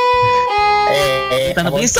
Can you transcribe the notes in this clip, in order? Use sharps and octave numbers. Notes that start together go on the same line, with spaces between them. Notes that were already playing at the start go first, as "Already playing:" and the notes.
Already playing: B4
G#4
G4